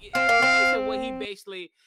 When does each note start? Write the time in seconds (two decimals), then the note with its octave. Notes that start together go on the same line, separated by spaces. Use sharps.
0.15 C4 F5
0.29 A#3
0.42 C4